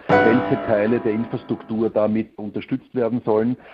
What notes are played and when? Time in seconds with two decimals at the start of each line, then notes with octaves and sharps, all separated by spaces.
0.09 G#1 G2 B4 F#5